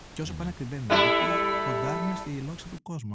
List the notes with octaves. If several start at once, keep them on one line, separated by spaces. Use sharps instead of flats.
G3 A3 E4